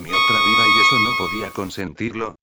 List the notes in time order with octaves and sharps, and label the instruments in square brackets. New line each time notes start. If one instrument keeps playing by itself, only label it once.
[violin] C#6 D#6